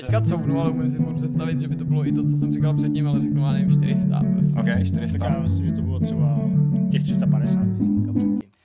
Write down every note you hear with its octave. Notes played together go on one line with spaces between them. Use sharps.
A2
E3 A3
C#3
E3 B3
C#3
E3 B3
C#3
E3 B3
C#3
E3 B3
D3
A3 D4
D3
A3 D4
D3
A3 D4
D3
A3 D4
D3
F#3 A3
D3
F#3 A3
D3
F#3 A3
D3
F#3 A3
F#2
E3 A3
F#2
E3 A3
F#2
E3 A3
F#2
E3 A3
D3
F#3 A3
D3
F#3 A3
D3
F#3 A3
D3
F#3 A3
G#2
G#3 B3 D4
G#2
G#3 B3 D4